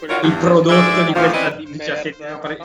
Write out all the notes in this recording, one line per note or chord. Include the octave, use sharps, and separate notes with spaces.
E3 F4 F#4 A#4 C#5
E2 G2
D2 G#2 G#3 D5 E5
D2 F3
C4 C#4 E4 B4 D5 D#5